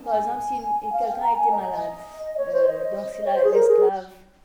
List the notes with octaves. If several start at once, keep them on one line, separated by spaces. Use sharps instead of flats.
G#5
F5
G5
A#5
G#5
D#5
C#5
C5
D#5
C#5
C5
G#4
A#4
G#4